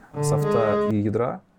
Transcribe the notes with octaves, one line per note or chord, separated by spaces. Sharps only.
D3
G#3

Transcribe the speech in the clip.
софта и ядра,